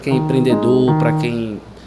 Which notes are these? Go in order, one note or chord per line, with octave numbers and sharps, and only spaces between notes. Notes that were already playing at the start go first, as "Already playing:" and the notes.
D#3
G#3 D#4
D#3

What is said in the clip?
quem é empreendedor, para quem